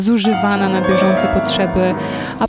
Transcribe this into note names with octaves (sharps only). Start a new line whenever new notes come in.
F#5
G#2 F5
D#3 F#3 B3 D#4
G#2 C5
C#5
D5
D#3 F#3 B3 D#4 D#5
E5
F5
G#2 E5
D#3 F#3 B3 D#4
G#2
D#3 F#3 B3 D#4
C2